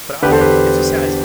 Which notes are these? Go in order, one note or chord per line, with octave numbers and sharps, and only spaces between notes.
E2 D3 G4 B4
A4 C5
G4 B4